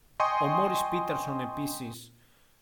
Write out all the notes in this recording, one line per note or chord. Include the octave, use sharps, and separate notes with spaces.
D#5 G5 G#5 C6 C#6 D#6